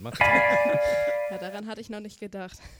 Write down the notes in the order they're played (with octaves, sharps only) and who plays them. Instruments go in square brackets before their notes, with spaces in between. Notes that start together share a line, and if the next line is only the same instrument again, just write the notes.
[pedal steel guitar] D5 F5 G#5 B5